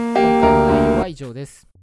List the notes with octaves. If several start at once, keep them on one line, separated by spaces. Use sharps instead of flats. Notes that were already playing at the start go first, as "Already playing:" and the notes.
Already playing: A#3
A#3 G4
D2 A#4
D2